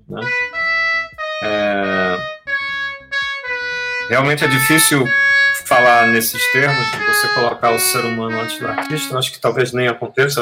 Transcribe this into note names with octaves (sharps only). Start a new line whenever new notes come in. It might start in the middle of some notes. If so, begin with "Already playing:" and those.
B4
E5
D#5
D#5
C#5
C#5
B4
A4
C#5
C#5
B4
A4
G#4
F#4
D#4
C#4